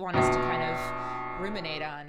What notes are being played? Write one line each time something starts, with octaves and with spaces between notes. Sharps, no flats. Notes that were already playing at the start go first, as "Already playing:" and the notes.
A#1 B2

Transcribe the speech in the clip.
want us to kind of ruminate on